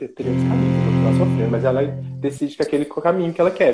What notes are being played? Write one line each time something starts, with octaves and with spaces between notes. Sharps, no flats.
F2 C3